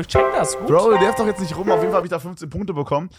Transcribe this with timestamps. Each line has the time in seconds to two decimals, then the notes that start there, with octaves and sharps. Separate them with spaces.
0.15 G4 C5 E5
0.91 C5 G5 A#5
1.67 F4 A4 E5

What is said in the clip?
ich check das, gut. Bro, der darf doch jetzt nicht rum. Auf jeden Fall habe ich da 15 Punkte bekommen.